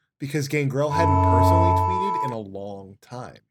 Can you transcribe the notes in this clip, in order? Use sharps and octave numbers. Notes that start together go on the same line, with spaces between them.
F#2 E4 A4